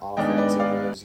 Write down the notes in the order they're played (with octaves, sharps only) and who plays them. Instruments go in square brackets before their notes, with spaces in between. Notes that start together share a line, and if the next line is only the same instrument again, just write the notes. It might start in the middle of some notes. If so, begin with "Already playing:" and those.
[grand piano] G#2 D#3 G#3 B3 D4 D#5 G5
B4 D5
D5 F5